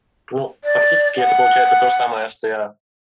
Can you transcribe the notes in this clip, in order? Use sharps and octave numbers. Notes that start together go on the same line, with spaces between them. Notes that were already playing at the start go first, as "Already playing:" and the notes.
D5
F#5